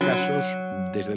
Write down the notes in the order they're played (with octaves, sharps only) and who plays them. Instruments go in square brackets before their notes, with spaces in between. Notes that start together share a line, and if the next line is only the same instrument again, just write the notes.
[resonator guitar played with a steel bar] F#3